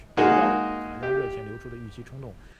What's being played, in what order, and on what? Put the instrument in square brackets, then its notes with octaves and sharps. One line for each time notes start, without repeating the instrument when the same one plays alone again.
[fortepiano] G#3 A#3 D#4 F#4 G#4
G4